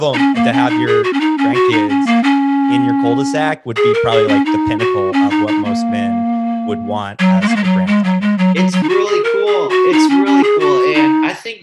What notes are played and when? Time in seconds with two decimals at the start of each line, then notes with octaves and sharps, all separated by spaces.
0.14 D#4
0.18 C#4
0.35 A#3
0.53 C#4
0.69 D#4
0.87 G#4
1.04 F#4
1.13 C#4
1.20 D#4
1.38 C#4
1.54 F#4
1.72 D#4
1.89 C#4
2.07 A#3
2.23 C#4
3.76 G#4
3.94 A#4
4.11 G#4
4.28 C#4
4.45 D#4
4.79 F#4
5.13 C#4
5.30 D#4
5.48 D#4
5.65 A#3
7.19 F#3
7.42 G#3
7.48 A#3
7.56 G#3
7.64 F#3
7.87 G#3
8.04 F#3
8.21 G#3
8.38 F#3
8.56 F#3
8.72 F#3
8.83 D#4
8.89 F#4
9.06 G#4
9.24 A#4
9.46 G#4
9.70 F#4
9.92 D#4
10.10 C#4
10.26 C#4
10.43 G#4
10.60 F#4
10.94 D#4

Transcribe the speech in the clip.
them to have your grandkids in your cul-de-sac would be probably like the pinnacle of what most men would want as a grandfather it's really cool it's really cool and i think